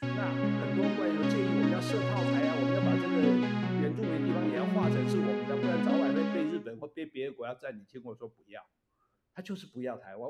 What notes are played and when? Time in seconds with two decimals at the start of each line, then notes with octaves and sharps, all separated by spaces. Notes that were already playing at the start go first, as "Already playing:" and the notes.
0.02 B2 C#4 C#5
0.43 G#3
0.82 G#3 D#4 D#5
1.22 B2 C#4 C#5
1.62 B2 D#4 D#5
1.89 C#4 C#5
2.02 B2
2.16 C#4 C#5
2.42 B2 C#4 C#5
2.82 F#3
3.23 B2 B3 B4
3.42 G#3 G#4
3.62 B2 F#3 F#4
4.02 G#3 C#4
4.29 D#4
4.42 G#3
4.56 F#3 F#4
4.83 B2 G#3 G#4
5.22 B2
5.62 G#3 B3 B4
5.89 C#4 C#5
6.02 G#3
6.16 C#4 C#5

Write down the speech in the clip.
那很多官员都建议我们要设炮台啊，我们要把这个原住民的地方也要划成是我们的，不然早晚会被日本或被别的国家占领。结果说不要，他就是不要台湾。